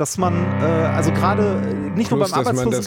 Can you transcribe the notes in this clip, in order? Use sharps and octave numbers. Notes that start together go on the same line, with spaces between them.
G2 C3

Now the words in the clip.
Dass man, äh, also gerade äh, nicht nur Plus, beim dass man das.